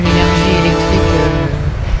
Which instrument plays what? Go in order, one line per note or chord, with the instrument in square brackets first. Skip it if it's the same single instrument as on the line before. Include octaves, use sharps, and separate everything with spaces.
[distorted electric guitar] E3 [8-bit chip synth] D4 A4